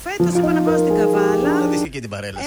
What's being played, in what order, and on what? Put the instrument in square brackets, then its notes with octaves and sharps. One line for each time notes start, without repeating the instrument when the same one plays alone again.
[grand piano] F3
F4
D#4
A#4
G#4
G4
D4